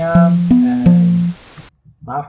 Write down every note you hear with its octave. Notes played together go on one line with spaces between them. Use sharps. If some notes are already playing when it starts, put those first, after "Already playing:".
F3
B3
F3